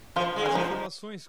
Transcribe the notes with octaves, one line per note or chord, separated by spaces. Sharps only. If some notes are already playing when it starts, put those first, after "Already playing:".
F3 F4
G#3
C#4
F3 D#4